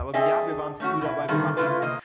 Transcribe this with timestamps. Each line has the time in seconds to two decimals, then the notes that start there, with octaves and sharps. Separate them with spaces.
0.14 C4 D4 G#4 D#5 E5
0.80 A3 C#4 F#4
1.01 B2 E4
1.28 G2 D3 D#3 A3
1.57 C#3 A3 A#3 E4 F4 B4
1.82 C3 A#3 D#5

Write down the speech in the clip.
Aber ja, wir waren früh dabei. Wir waren,